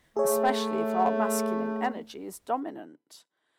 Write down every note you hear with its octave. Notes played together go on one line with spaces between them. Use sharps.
A3 G#4 C#5